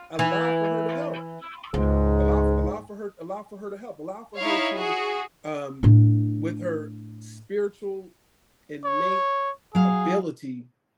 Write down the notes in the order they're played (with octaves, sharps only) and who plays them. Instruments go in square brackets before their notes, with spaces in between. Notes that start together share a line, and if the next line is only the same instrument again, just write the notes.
[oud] E3
[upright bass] C#2 [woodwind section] G#2 G#3
[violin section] D#4 E4 C#5 F5
F#4 G#4
[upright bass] A2 D4
[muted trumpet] C#5
[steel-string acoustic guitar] F#3 F5 [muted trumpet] G#4